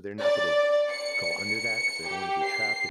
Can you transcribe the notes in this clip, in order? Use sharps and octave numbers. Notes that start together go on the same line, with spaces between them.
D5
C#7
G4
C7